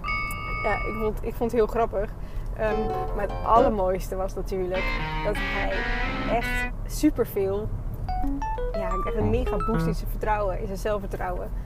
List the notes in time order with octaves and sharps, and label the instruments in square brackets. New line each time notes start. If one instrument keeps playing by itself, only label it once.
[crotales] D6 D#6 C#7
[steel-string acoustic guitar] D2 A4
C3 F#4
F2
F2 G5
F#3 C4 C#4 D#4 F5
[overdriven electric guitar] A#3 C5
D#3
C#4 G4
A#3 B3
C#2 C4
B3
[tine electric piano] F#5
C#4
A5
B4
E5
D6
A#4
G2
A#1
G#4
E6
E3